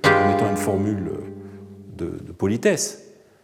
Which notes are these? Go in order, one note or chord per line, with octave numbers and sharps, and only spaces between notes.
G2 G#3 F4 G4